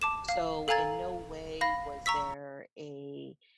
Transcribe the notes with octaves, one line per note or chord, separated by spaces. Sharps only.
A5 D6 E7
F5
A4 F5 G#5 A#5 G#6 A6
F5 B5 A#6
A#5 C#6 E6 B6